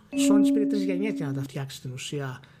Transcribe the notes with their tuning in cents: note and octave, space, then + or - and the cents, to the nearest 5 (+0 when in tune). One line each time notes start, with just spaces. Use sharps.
C#4 +0 D5 -45